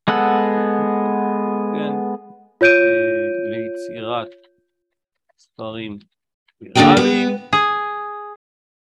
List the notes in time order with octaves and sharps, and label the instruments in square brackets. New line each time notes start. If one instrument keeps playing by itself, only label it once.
[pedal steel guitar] G#3 B3 A4 F#5
[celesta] F4 C#5 G6 D7 D#7
[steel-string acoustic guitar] D3 A#3 D4 D#4 G#4 G5
B3
[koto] G#4